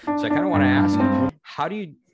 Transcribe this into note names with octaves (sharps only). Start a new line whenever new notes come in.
D4
D4
G2
G2
C4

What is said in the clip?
So I kind of want to ask mm-hmm. you, how do you